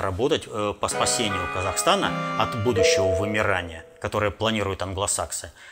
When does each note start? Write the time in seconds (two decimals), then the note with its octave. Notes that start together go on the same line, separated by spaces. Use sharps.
0.91 C#3 G3 B4 D#5 F#5
1.30 G#4 D6 D#6 F#6 B6
1.65 D#5 F5
2.02 E3 G3 C4 D5 F5
2.76 A#4 B4 E5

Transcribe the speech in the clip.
работать э, по спасению Казахстана от будущего вымирания, которое планируют англосаксы,